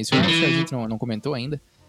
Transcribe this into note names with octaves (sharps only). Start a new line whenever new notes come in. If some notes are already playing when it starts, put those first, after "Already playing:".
C3
G2
F#2
E3